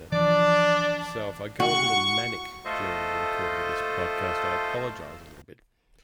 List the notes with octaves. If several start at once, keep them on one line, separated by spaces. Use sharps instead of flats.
E3 F3 D4 D5
F#4 C#6
A3 F4 A4 C5 D#5